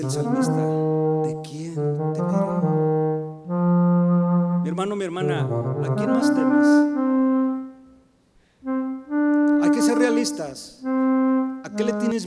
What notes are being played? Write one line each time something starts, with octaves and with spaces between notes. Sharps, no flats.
C3
D3
A#3
C4
D#3
D3
D#3
F3
G3
F3
D#3
F3
D3
C3
A#2
C3
D3
C3
G#3
C4
D4
C4
D4
C4
C4
D4
C4
G#3